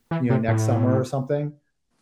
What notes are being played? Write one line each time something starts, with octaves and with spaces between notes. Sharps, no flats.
E3
C3
A2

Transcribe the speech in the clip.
you know next summer or something.